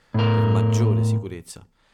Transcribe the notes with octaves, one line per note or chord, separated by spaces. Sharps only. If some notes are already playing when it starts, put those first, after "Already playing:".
A2 A#4